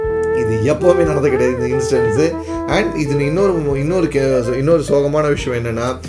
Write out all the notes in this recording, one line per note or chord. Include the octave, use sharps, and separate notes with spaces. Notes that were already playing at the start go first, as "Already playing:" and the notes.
Already playing: A4
G4
A4
G4
A4
C5
A4
A4
A4
G4
E4
E4
A4
C5
C5
A4
A4
C5
C5
A4
A4
D5
C5